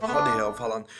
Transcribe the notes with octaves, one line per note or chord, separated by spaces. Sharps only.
A3
B3
D4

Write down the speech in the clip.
Hadi ya falan.